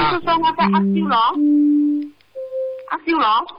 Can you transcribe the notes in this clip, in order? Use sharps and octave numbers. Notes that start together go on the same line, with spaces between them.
G1
G3
D4
C5